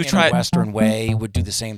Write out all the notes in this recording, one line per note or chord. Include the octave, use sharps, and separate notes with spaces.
G3
F3
F3
A3
A2
F2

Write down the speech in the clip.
in try- a Western way would do the same